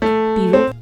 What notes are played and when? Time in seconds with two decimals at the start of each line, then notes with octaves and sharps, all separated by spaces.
0.02 A3
0.53 C4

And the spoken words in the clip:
比如